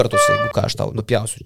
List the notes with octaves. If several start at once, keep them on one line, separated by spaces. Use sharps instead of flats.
D5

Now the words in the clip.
kartus, jeigu ką aš tau nupjausiu.